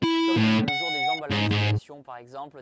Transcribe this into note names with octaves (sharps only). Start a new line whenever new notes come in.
E4
A2
F#5
G#2
G#2